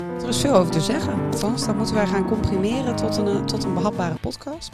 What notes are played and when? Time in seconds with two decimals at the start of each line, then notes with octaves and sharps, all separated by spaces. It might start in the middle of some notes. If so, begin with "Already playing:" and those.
Already playing: F3
0.09 B3
0.24 B2
0.40 C#2
0.55 G3
0.70 G3
0.85 F2
1.01 G1
1.17 D3
1.32 A#3
1.47 C#3
1.62 D2
1.78 F#3
1.94 F#3
2.09 D#2
2.25 F1
2.39 D#3
2.56 G#2
2.71 D#3
2.87 G#2
3.01 G#3
3.18 A#3
3.33 C#3
3.48 F2
3.64 F#3
3.79 A#3
3.94 B2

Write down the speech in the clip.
er is veel over te zeggen. Althans, dat moeten wij gaan comprimeren tot een, tot een behapbare podcast.